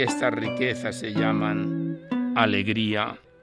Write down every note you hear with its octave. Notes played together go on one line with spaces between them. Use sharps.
D4 A5
B2 D5
E3 C#4
B3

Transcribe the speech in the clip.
estas riquezas se llaman alegría